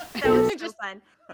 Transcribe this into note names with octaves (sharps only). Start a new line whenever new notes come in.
B1 B2 A4